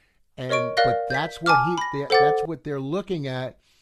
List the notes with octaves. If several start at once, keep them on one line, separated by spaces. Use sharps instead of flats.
A#4 C#5 D#5 C#6 D7
A#4 D5 F5 F#6 A#6 G7
G6 B6
G#5 A5 D6 F6
B5 A#6
A4 C5 F#5 D6 A6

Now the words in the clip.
And but that's what he that's what they're looking at